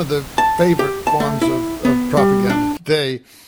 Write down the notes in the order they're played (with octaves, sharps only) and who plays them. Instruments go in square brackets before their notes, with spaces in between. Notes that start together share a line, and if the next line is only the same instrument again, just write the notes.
[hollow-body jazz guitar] A5
G4
A5
A3
E4
B3
G3
D4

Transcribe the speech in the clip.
of the favorite forms of, of propaganda today